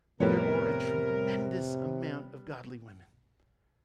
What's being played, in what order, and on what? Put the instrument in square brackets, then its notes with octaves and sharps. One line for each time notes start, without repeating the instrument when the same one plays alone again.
[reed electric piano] F2 A2 [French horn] C3 [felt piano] G3 B3 C#5 [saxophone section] A#4